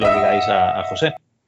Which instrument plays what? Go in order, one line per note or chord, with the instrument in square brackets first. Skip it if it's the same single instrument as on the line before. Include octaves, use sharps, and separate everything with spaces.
[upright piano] D#5 E5 [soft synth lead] F#5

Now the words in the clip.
lo digáis a José.